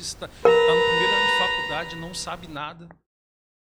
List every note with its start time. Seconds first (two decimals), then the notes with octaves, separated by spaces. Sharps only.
0.45 A#4 B4 A#5